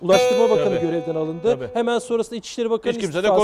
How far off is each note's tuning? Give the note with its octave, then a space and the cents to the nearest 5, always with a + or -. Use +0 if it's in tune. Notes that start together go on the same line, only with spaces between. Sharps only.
B3 +20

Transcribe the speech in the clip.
Ulaştırma Bakanı Tabii. görevden alındı. Tabii. Hemen sonrasında İçişleri Bakanı Hiç kimse de istifası.